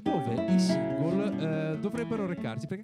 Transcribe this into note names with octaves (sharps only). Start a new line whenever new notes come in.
C#4 G4
A3
E4
F#3
C#3 E4
C#4
G3
B2
C#4
A3
E3
C#4
A3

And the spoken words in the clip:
dove i single eh, dovrebbero recarsi. Perché